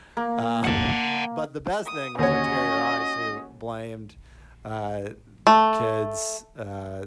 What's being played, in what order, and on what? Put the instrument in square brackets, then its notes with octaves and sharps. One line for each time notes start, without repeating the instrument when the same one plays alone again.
[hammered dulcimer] A#3
[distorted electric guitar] F#5 A5
[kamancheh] D#6
[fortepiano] D#2 D3 C#5 [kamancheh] C#4 F#4 [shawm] D#5
[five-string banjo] A3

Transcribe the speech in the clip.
Uh, but the best thing was when Terry Rice, who blamed uh, kids uh,